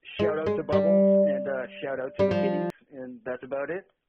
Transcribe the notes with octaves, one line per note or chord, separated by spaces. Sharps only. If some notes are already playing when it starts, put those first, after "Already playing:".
G#3
G#3
G3
G3
F3